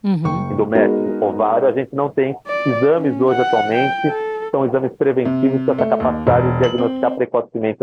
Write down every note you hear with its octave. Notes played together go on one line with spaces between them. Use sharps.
F#1 G5 C#6
G#3 B3 D#4 F#4 A#4
D5
C#4
F#5
G5
A4
C3
A3
D#2
E1
F#7
C4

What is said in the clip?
uhum. endométrio, ovário, a gente não tem exames hoje atualmente, são exames preventivos com essa capacidade de diagnosticar precocemente